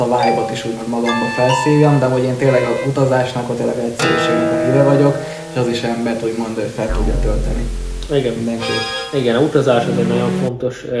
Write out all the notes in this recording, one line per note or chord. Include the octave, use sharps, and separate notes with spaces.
C#5 G5
A5 D6 G#6 C7
A#5 B5 F7
B4 C5
D#3 E3
F1
A#4 C5 G5 D#6 F6 G#6
D3 F#3